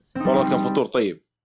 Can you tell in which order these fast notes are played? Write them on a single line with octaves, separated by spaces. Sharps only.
C4 D#4 G3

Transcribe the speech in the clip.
والله كان فطور طيب.